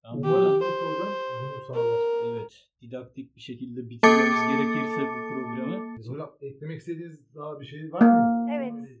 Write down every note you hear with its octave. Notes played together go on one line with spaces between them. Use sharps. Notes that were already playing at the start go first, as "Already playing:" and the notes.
G4
C5
A#4
A#3 A4 A5 D6 A6 C#7
A#3